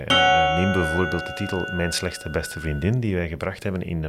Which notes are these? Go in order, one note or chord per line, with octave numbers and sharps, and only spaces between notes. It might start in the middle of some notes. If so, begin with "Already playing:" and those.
C#4 F#4 E6 F#6 C#7 F7 G7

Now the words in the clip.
Eh, neem bijvoorbeeld de titel Mijn slechtste beste vriendin, die wij gebracht hebben in de